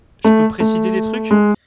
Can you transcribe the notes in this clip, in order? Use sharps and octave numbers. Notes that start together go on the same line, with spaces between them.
A3
A3
G#3